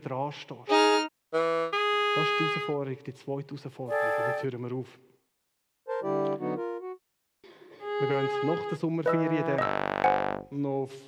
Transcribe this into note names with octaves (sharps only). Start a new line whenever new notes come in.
D#4 G#4 F6
E3
G#4
G#4 A4 D5 G5
A#4 C5 A5
D3 G3 E4 G4 D5
D3 F#3 B3 D#4 F#4
F4 A#4
F#4
G#4
E3 B4 D#5 E6
G1 D#5 E6
C5 F#5 G#5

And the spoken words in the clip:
dran stehst. Das ist die Herausforderung, die zweite Herausforderung. Und jetzt hören wir auf. Wir gehen nach der Sommerferien noch